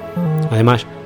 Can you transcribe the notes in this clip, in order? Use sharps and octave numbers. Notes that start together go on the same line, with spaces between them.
F3
D#3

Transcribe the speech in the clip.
Además,